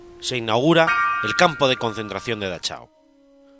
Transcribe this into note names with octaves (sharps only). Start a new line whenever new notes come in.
D6 F6 G6 A#6 C#7 D#7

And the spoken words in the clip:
Se inaugura el campo de concentración de Dachau.